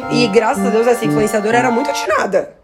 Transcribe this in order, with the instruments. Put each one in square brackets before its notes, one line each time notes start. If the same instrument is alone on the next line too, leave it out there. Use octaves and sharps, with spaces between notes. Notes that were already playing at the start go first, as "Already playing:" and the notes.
Already playing: [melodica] C4 A#4 F5
[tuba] D3
[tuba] G3 [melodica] A#3 G4 D5 F5
[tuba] D3
[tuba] C3 [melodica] D4 A#4 F5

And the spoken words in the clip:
E, e, graças a Deus essa influenciadora era muito atinada.